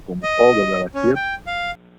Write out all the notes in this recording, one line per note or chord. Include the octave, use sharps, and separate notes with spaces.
D#5
C#4
G5
F5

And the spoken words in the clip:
como Olga Galaqueto,